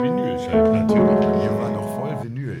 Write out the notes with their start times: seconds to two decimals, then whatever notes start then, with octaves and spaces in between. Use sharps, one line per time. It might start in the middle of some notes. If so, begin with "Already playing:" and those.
Already playing: B3
0.53 A3
0.89 G#3
0.98 F#3